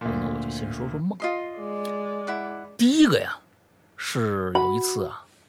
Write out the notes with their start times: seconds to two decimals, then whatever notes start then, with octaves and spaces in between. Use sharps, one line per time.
0.01 D2 A#2
1.20 F4 D#5 C6
1.55 G#3 D5
2.27 E4 F#5 D6
4.55 F#4 B5